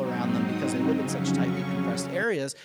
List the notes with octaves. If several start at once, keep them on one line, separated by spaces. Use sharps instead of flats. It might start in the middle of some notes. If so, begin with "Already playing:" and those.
Already playing: G#2 F#3 C4 D#4
D#6
F2 C#3 F#3 C#4
C#6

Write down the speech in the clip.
around them because they live in such tightly compressed areas,